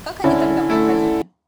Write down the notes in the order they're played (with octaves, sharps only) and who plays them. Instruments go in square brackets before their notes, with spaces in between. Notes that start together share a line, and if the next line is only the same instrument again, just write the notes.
[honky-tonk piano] D3 [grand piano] C#4 E4
[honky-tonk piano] A3 E4 A4